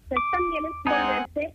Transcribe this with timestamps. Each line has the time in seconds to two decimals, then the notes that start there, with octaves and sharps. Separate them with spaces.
0.17 D6
0.87 G#3 C4 D#4 F#5 G#5